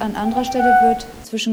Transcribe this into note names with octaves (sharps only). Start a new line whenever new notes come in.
G5
G5
G5
F#5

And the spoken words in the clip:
an anderer Stelle wird zwischen